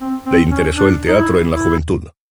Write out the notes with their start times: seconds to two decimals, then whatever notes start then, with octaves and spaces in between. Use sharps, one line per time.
0.01 C4
0.26 C4
0.51 C#4
0.77 D4
1.08 D#4
1.16 E4
1.53 E4